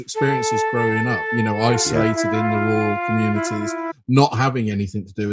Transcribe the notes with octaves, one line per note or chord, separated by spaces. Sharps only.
A4
F#4
F4
E4
E4
F4
E4
F4
E4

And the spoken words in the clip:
experiences growing up, you know, isolated in the rural communities, not having anything to do.